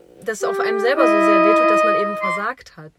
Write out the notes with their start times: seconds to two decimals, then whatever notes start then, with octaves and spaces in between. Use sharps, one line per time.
0.40 G4
0.96 E4 D#5
2.22 C6 D6